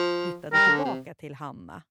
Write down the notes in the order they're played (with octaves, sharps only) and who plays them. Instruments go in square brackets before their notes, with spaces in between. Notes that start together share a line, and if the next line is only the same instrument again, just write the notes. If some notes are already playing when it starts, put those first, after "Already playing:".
Already playing: [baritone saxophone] F3
[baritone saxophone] G3 [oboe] A#4
[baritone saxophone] D3
C3